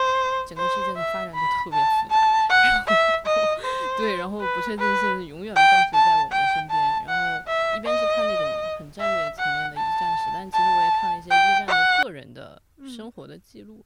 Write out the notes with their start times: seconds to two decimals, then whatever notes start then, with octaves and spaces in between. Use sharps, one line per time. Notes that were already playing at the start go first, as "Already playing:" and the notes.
Already playing: C5
0.57 C5
0.96 E5
1.34 B5
1.73 A5
2.11 A5
2.49 F#5
2.87 E5
3.26 D#5
3.64 C5
4.41 B4
4.79 B4
5.56 G5
5.94 A5
6.32 G5
6.70 A5
7.09 F#5
7.47 E5
7.86 D#5
9.00 E5
9.39 F#5
9.77 A5
10.53 A5
11.30 G5
11.69 F#5